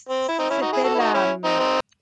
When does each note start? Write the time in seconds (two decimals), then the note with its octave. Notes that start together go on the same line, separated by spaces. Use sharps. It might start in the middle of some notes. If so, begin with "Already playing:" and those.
0.09 C4
0.28 E4
0.39 C4 D#4
0.50 C#4 E4
0.61 D#4 F#4
0.73 E4 G#4
0.84 F#4 A4
0.95 E4
0.99 D#4 F#4
1.14 C#4 E4
1.45 C4 D#4
1.60 C4 D#4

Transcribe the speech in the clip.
la...